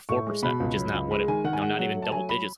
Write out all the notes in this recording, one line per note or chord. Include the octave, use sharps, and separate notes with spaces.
A2 C#6
G#3
B2 B5
C#2
F#3
C#2
G#3 B5
D#3 G#5
D#3 F#5
G#5
G#3 F#5
F#3 F#5
A3
A5
F#3 G#5
B5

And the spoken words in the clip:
four percent, which is not what it you know not even double digits